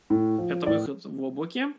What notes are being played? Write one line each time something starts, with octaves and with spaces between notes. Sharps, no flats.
A2
F3
A2 D5